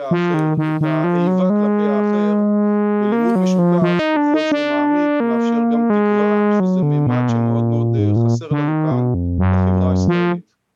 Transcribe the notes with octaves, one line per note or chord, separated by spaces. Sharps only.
F3
D#3
D#3
D#3
F3
F#3
G#3
A#3
F#3
F3
F3
D#4
D4
D#4
D4
A#3
G#3
F#3
D3
B2
A#2
G#2
A#2
D3
D#3
B2
F2
F#2
F3